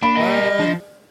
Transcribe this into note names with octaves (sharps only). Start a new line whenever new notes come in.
A#3 D4 B5
G3 A#4 D#5
F3 D4